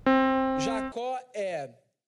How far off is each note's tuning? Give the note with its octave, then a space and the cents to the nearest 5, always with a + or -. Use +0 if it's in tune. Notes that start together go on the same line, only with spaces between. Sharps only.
C4 +15